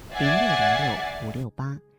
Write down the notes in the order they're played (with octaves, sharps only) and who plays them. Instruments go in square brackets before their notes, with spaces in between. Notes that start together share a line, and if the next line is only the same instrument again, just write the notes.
[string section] D5 E5 F#5 G#5 A6 C7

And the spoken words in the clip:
零六零六五六八。